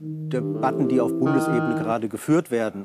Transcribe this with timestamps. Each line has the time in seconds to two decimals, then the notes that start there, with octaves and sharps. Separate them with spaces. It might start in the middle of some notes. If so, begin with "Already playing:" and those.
Already playing: D#3
0.39 G2
0.54 A2
0.68 C3 E3
1.26 D#3
1.53 E3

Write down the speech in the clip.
Debatten, die auf Bundesebene gerade geführt werden.